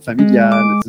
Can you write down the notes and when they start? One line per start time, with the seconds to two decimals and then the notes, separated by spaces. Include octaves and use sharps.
0.19 G#3
0.52 D6